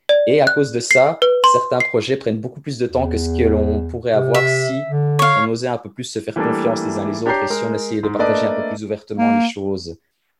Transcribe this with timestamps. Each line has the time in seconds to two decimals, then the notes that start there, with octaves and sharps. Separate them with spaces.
0.09 D5
0.47 F#6
0.91 C7
1.22 B4
1.44 C6
1.80 C7
2.90 E2
4.12 C3
4.34 E5
4.89 D3
5.19 C#5 F5
6.36 E3 G3 A3 A#3 D4
7.26 D4 G4 C#5 A#5 G6 C7
7.50 G#3 A#4
8.03 G#2
8.19 A3 A#3 D4 B4 D5 D#5
9.18 A#3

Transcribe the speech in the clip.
Et à cause de ça, certains projets prennent beaucoup plus de temps que ce que l'on pourrait avoir si on osait un peu plus se faire confiance les uns les autres et si on essayait de partager un peu plus ouvertement les choses